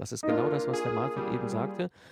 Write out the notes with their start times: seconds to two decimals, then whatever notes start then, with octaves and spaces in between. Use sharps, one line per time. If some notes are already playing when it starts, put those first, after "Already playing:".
0.23 D#4
0.29 A#3 D4 F4
0.73 G#4
1.16 G3